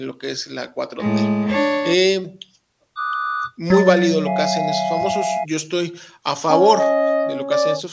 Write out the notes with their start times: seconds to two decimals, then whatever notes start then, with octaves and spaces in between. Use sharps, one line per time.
0.99 A2 G#3
1.49 D4 C#5
2.96 D6 D#6 F#6
3.70 F#3 A6
4.25 E5 F5 G#5
6.50 C#4
6.79 D#5
7.51 D5